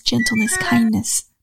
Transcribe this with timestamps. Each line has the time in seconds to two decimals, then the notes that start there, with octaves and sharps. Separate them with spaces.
0.19 B6
0.35 D7
0.46 G#6
0.51 F#4 A#6
0.64 F4 B6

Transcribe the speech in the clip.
gentleness, kindness,